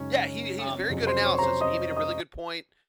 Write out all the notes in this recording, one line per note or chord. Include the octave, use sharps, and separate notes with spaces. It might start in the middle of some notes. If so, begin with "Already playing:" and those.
Already playing: F#2 C#3 G#3 C#4 D#4 C#5
F2 C3 F#3 C#4
C5 C6
C#5 C#6
A#5
C5 C6
D#5 D#6
D#5 D#6